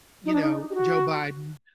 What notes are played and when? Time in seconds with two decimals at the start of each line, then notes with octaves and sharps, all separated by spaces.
0.25 D#4
0.33 D4
0.41 D#4
0.70 G4
0.75 F#4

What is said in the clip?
you know, Joe Biden.